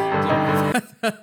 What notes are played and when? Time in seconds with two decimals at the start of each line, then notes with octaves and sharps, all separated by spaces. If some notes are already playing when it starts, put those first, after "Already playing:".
Already playing: A1 G4
0.12 G2 D3
0.29 A1 D#4
0.47 G2 D3